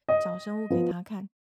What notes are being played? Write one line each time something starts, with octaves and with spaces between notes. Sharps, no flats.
D#5
F3 B3